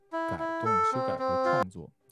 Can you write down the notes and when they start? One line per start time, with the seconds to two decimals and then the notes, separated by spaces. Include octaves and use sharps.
0.12 E4
0.39 E4
0.65 A4
0.93 C4
1.19 C4
1.45 F4